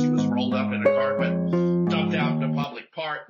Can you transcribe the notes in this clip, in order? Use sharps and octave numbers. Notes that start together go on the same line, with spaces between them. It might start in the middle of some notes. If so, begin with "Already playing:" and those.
Already playing: D#3 B3
G#2
G#2
G#3 C#5
F2
F3
G#2
D#2